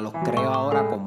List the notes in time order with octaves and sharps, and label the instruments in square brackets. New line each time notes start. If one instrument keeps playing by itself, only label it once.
[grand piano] E3
F#3
G#3
[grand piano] A2 A3 [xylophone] C#6
[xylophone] C#6
[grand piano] G#3 [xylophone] A4